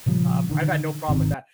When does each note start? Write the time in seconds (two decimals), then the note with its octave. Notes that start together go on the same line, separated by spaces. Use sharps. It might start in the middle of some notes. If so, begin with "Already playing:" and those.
0.06 A#2 C#3 F3 G3
0.49 D3 D#3
1.08 G#1 C3 D#3